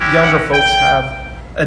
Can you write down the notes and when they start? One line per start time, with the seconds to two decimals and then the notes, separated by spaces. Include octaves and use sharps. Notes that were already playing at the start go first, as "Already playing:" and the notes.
Already playing: G#3 C#4 E4 G4
0.22 F#5
0.53 G5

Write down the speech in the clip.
younger folks have a